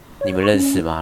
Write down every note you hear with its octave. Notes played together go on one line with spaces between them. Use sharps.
C#5
C#6
C#4